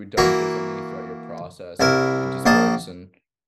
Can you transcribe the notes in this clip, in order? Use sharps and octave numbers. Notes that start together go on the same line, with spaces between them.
E3 A#3 F#4 A#5
C2 E4 A#4
A#1 A#3 D#5 A5